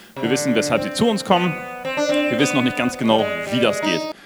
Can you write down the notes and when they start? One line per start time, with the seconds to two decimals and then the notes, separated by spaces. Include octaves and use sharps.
0.16 C3
0.23 D3
0.77 C4
1.31 B3
1.85 C4
1.97 D4
2.09 C4
2.39 B3
2.93 B3
3.01 G#3
3.10 G3
3.18 G#3
3.47 G3
3.65 G#3
3.82 D#4